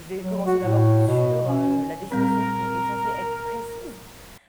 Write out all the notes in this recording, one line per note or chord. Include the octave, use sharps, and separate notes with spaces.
F#3
F#4
A2
B2
C#4
A#2 G3 C4 A#4